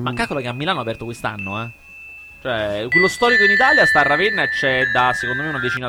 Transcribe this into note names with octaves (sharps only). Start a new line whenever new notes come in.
E7
D#7
E7
B6
A6
A#6
A6
G#6
G6
F6